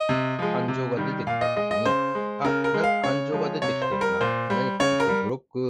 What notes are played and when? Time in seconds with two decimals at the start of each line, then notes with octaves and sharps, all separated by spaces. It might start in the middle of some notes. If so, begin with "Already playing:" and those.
Already playing: D#5
0.09 C3
0.39 F3 G#3
0.68 C3
0.97 D#3 G3
1.27 A#2 F5
1.41 D#5
1.56 G#3 D#5
1.71 D#5
1.85 C#3 C5
2.15 G#3
2.45 C#3 A#4
2.64 A#4
2.74 G#3
2.83 F5
3.03 C#3 C#5
3.32 F3 G#3
3.62 C3 C#5
3.82 C5
3.92 G3
4.01 A#4
4.21 A#2 C5
4.50 G3
4.80 C#3 C#5
5.00 A#4
5.09 G3